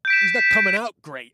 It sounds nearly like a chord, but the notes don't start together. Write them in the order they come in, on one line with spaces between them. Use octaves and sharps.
G6 D7 B6 E7